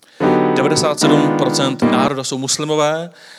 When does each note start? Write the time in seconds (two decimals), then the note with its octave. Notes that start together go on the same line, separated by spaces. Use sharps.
0.20 D3 F#3 B3 D#4 G4
1.01 D#3 G#3 B3 D4 F4
1.82 A#2 G3 A#3 D#4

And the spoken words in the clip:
97% národa jsou muslimové